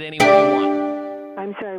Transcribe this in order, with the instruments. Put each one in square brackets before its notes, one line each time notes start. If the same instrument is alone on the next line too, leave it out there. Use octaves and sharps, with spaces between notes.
[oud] D4 G4 D5